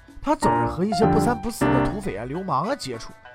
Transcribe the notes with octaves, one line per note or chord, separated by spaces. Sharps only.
A#2 A#3 D4 A#5
F5
F2 D3 G3 G5
C2 C3 A#3 D4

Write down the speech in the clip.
他总是和一些不三不四的土匪啊、流氓啊接触，